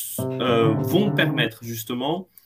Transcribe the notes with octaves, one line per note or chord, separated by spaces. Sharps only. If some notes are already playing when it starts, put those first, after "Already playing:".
C3
C#3
D3
C3
C#3
D3
D#3